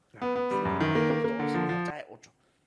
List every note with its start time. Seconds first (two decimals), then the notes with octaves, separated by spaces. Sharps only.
0.22 B3
0.36 B3
0.51 G3
0.65 F#2
0.80 D#3
0.95 A#3
1.10 A#3
1.24 A#3
1.39 D3
1.54 F3
1.69 F3